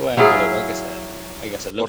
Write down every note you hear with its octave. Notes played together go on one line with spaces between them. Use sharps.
F#3 E4 F4 G#4